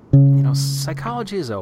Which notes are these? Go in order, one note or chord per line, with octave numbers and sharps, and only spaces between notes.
C#3